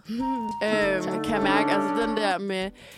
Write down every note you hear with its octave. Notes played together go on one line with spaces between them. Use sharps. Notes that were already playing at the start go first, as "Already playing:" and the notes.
A#5
D3 A3 D#4
C#4 D4